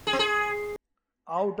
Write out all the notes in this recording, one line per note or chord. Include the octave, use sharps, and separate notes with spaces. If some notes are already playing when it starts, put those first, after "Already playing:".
G#4
C4
G#4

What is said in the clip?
out